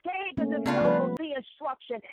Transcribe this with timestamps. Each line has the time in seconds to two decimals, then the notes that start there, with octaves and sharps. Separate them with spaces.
0.37 A3 A#3 C#4
0.66 C#3 B3 D4 F4
0.81 F3 G3 B4